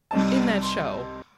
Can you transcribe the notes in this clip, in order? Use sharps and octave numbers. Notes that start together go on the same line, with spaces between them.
C2 C3 G3 C4 D#4 A5
C6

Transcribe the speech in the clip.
in that show?